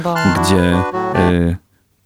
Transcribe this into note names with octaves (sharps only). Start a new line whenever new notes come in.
A5 C6 F6 F#6
D4 E4 F#4
B4
D4 F#4 B4
A2 F#3 F#4
D2 A3 D4 G4 D5